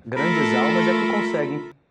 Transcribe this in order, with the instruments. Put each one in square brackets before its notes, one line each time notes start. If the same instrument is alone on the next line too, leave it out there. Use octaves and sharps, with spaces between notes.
[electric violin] A3 A4 [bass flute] F4 [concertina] A#4 [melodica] B5